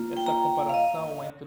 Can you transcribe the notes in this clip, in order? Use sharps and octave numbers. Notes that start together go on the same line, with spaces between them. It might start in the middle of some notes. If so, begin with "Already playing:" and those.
Already playing: A#3 F4
G5
A#5
F5
D#5